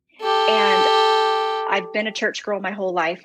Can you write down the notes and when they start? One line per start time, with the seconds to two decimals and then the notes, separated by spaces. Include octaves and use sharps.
0.22 G4 A4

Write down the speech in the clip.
And I've been a church girl my whole life.